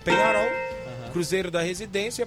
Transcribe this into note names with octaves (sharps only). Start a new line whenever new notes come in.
A#4 C5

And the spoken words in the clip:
Penharol, uhum. Cruzeiro da Residência,